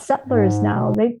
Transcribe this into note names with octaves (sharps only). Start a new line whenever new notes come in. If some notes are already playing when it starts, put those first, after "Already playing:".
G#2
B2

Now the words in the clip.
settlers now, they